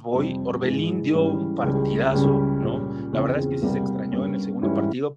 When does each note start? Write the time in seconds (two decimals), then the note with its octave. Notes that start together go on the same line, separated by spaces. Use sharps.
0.13 F2 C3 G3
0.63 G#2 E3 G#3
1.13 G#2 E3 G3 C#4
1.63 C#2 C#3 G3
2.12 C#2 C#3 G3 C#4
2.62 A#2 G3 C#4
3.13 E2 C#3 F3 C4
3.62 C2 C3 G3 A#3
4.12 G2 G3 A#3 C#4
4.62 G#2 E3 G3 C#4 E4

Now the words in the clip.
voy. Orbelín dio un partidazo, ¿no? La verdad es que sí se extrañó en el segundo partido,